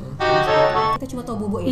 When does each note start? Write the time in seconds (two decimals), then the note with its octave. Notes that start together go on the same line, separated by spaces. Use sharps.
0.20 D#4 F#4 G4
0.47 D#4 A4 C#5
0.63 F#5
0.75 A4 C#6